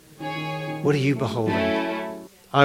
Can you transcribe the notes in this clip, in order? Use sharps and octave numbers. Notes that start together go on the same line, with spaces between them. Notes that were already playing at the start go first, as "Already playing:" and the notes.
D#3 G#4 C#5 G#5
D#3
D#3
F#3
A3
G#3
F#3 A3 C#4 E4 A4